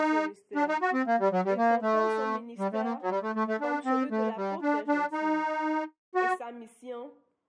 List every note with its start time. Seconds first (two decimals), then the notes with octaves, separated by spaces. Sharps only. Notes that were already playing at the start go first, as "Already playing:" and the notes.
Already playing: D#4
0.55 D4
0.68 D#4
0.82 F#4
0.93 C4
1.07 A#3
1.19 G3
1.32 F#3
1.45 G3
1.57 A#3
1.82 A3
2.58 G3
2.72 A3
2.84 A#3
3.02 F#3
3.10 G3
3.23 A3
3.35 A3
3.48 A3
3.61 D4
3.85 C4
4.11 A3
4.37 G3
4.62 D4
4.88 D4
5.13 D#4
6.15 F#4